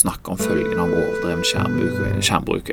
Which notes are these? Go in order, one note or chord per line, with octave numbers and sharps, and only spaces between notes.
A3 B4
G2 B2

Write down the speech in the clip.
snakke om følgene av overdreven skjermbruk. skjermbruk.